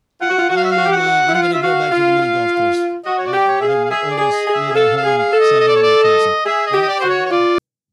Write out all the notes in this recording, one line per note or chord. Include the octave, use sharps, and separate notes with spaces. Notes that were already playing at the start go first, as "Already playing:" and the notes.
F4 F#5
F#4
F4
F#4 F#5
F5
E5
F5
F#4
G4
F#4 F#5
F#4
E4
F4 F#5
F5
F4 E5
F#4 F5
F4
F4
F#4 D#5
C#5
D5
G4
C#5
G#4 E5
F5
F5
G#4 E5
D5
G#4
D#5
G#4
E5
G#4
A4 F5
F5
G#4
F5
A4
D#5
D#5
D5
C#5
D5
D#5
G#4 E5
D#5
G4
D#5
D5
F#4 C5
C#5
C#5
F4 D5